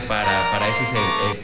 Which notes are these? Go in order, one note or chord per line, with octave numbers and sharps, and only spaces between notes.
A#4 D5 A#5
A#3 C6
A3 B3 A#5 C#6 D6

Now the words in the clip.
para, para, eso es el,